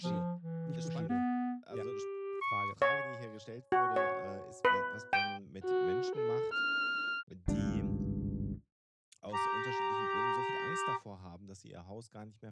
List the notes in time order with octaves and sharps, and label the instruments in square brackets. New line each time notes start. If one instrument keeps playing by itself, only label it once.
[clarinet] F3
E3
B3
G4
C#6
[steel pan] C#5
F#4
C#5
B4
G5
[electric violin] F#4
A4
F6
[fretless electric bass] G#1 C#2 G2 D4
[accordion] G4 A#5